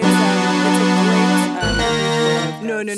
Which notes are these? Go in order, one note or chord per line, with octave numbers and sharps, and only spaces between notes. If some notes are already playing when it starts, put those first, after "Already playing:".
F#3 B3 D4
G#1 F#6
D#3 A#3 A#6